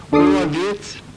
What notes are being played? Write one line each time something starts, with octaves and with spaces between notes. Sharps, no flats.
D#2 D4 A4 D6 D#6 C7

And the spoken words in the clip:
у овец,